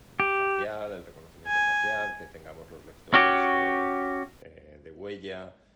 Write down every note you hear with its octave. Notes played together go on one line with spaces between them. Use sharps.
G4
G#5
C#4 F#4 G4